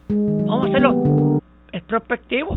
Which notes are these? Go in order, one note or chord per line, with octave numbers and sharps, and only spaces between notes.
G#3
D#3
F#3
G4
B3
A#3
D3
A#4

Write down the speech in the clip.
Vamos a hacerlo. Es prospectivo.